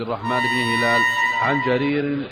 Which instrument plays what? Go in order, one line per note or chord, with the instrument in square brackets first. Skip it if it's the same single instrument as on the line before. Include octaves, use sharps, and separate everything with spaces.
[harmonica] A#5 [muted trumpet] B5